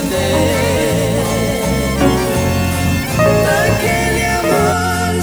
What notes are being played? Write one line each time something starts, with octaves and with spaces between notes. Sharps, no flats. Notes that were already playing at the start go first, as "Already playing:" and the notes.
Already playing: C#4 D#4
C#2 C#3 G#3 B3 D#4
D#4
F#1 F#2 C#3
B1 B2 B3 C#4 F#4
D#2 C#3 B3
D#5
G#4 C#5
G#2 G#3 B3
D#5
D#3 B3 G#4 C#5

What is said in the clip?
dei? Daquele amor